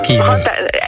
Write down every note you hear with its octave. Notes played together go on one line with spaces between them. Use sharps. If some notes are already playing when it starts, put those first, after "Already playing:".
Already playing: F5
D5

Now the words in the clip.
kívül. Hatá-